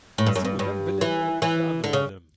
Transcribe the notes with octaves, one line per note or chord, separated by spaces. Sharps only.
A2
G2
F#2
G2
G2
E3
E3
D3
C#3